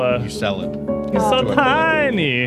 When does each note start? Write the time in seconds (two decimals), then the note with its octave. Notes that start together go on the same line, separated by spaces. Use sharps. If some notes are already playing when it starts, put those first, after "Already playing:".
Already playing: G#3 D#5
0.10 D2
0.35 G#3
0.61 D2 D5
0.88 D2 C#5
1.14 D2 C5
1.39 C3 B4
1.65 G#3 B4
1.92 G#3 F4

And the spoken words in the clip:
uh You sell it, He's Oh. so tiny.